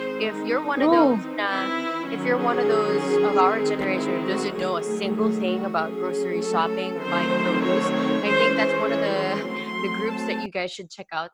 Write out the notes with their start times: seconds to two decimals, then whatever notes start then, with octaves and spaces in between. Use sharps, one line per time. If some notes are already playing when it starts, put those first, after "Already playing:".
Already playing: D#3 G#3 C4 C5
0.25 D#4
0.87 E3 C4
1.49 E4
2.10 D#3 F#3 C#4
2.40 G#4
3.33 D#3 G#3 C4
3.94 E4
4.25 F#4
4.56 D#3 F#3 A3 G#4
5.17 G#4
5.48 F#4
5.79 F#3 A3 C#4 G#4
6.41 A4
7.02 D#3 F#3 A3 C4 C5
7.64 C#5
8.25 E3 G#3 C#4 C5
8.56 C5
8.87 C#5
9.17 C6
9.48 F#3 A3 C4 C6
10.10 A5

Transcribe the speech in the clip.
if you're one of those na, if you're one of those of our generation who doesn't know a single thing about grocery shopping or buying produce, I think that's one of the the groups that you guys should check out.